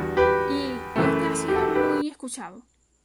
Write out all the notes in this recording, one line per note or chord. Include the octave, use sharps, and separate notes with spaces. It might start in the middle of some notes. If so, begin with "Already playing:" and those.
Already playing: E2 D3 G3 F#4
G4 B4
F#2 E3 A3
G4
F#4 A4
G4 B4